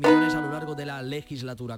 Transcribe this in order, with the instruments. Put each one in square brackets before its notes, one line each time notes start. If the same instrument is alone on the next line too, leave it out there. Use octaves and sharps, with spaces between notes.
[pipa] B3 D#4 B4